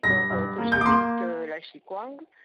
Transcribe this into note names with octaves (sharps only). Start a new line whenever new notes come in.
G2 A#6
G2
A#3
G6
D6
A#3 C6